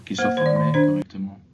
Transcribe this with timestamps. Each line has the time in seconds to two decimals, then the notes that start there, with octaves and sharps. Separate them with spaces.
0.19 A#3 C5
0.37 D#3 C5
0.46 D5
0.56 D#3
0.74 D4 C5